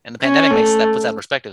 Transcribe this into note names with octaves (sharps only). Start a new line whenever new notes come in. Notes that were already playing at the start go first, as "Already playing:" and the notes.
C#4
A3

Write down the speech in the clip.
And the pandemic makes that puts that perspective.